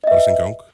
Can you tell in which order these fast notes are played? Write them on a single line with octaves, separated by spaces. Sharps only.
D#5 E5 B4